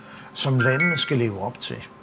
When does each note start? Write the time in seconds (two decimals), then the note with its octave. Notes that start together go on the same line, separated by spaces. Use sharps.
0.60 F6 G6
0.80 B6 C#7